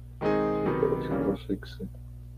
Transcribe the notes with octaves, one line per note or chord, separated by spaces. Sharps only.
D#3 G#3 C4 D#4 G#4
C3 D#3 F#3 B3 D#4
C#3 E3 G3 A#3 C#4